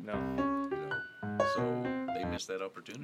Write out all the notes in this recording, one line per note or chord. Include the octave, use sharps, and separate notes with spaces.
C2
C#4
G4
F#6
G#2
C#5
B2
C4
F5
F2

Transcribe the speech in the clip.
No. You know, so they missed that opportunity.